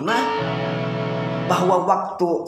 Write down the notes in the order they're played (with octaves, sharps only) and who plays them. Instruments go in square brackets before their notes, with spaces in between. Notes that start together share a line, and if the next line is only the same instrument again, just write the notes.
[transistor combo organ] D4 [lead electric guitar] A4 A#5
[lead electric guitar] B1 [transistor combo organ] C#3 E3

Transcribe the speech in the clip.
mah bahwa waktu